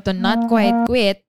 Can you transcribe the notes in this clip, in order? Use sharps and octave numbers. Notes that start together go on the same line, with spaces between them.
A#3
A#3
G#3
A#3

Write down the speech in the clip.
to not quite quit,